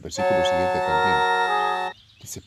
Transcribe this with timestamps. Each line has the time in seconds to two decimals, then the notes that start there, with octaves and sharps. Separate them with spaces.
0.18 F#3 C#5 A5
0.87 A#4 A#6
1.48 G#4